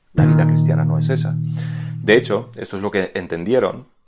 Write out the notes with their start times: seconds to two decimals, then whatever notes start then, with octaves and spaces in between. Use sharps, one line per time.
0.18 A#2 D#3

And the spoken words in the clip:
La vida cristiana no es esa. De hecho, esto es lo que entendieron